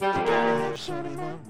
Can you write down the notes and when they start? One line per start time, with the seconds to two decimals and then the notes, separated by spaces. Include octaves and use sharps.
0.01 G3
0.12 F2
0.24 A#2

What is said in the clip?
You gotta have sunny oh, money.